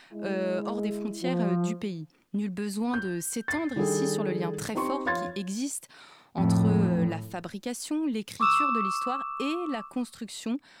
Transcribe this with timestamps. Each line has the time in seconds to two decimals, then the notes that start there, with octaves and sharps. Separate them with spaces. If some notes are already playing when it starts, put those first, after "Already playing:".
0.14 G#3 E4
1.23 F3
2.94 G6
3.48 A6 C7
3.76 D#3 G3 D4 E4 G#4 A4
4.75 C4 D#4 G4 C6 C#6
5.05 F3 C#5 F5 C6 G#6 A6
6.38 F2 A2
8.40 C#6 D6 E6 E7